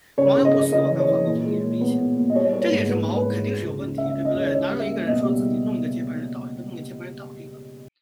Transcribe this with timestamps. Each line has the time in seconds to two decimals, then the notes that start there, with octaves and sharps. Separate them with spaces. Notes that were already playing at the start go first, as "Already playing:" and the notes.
0.18 C#3 C#5
0.36 C#3
0.45 D#5
0.54 C#3
0.72 C#3 D#5
0.90 E3
0.99 C#5
1.08 E3
1.26 A#2
1.45 G#3
1.63 A#2
1.81 B3
1.99 A#2
2.17 A#2
2.30 D#5
2.35 G3 C#5
2.53 A#3 C#5
2.63 B4
2.71 G#2
2.89 G#2 B4
3.08 G#2
3.16 B4
3.26 G#2
3.44 G#3
3.62 C#2
3.80 C#3
3.98 C#3 E5
4.16 C#4
4.25 D#5
4.34 C#2
4.46 C#5
4.52 C#4 D#5
4.71 G3
4.80 E5
4.88 A#3
5.07 B2 D#5
5.25 G3